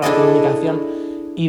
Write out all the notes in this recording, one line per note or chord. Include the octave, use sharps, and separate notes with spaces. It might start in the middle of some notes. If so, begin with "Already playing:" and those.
D4 E4 G#4 A4 D5 D#5